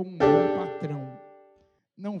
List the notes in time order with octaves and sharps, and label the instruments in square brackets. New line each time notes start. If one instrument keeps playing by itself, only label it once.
[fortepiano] D4 G4 A4